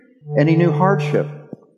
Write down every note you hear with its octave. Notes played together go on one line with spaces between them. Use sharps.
D3